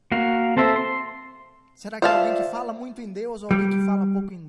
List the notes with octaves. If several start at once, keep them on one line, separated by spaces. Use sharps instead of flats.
A#3 F#4 F5
C4 A4 C5 E5
C6
F4 C5 D5 E5 F5 A5
G3